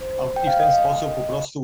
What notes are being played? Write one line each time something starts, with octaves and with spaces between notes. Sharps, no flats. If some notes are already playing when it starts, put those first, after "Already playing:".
Already playing: C5
G5
F5
D#5
D#5